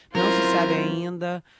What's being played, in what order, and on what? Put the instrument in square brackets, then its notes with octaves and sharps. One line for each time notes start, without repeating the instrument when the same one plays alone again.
[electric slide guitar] F#3 C4 C#4 [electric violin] E4 C5 [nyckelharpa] F4 [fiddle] A#4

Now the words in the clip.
Não se sabe ainda